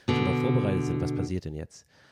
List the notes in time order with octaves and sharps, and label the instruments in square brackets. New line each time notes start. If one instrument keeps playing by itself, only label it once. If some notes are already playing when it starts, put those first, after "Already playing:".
[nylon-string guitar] B2 D3